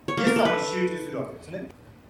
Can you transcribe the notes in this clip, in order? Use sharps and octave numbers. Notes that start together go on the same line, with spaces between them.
C#5
A#3
A#4
A4
B4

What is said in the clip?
イエス様に集中するわけですね。